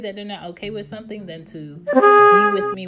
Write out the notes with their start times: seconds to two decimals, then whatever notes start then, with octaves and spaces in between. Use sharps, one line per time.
1.87 D5
1.94 C4
2.01 G#4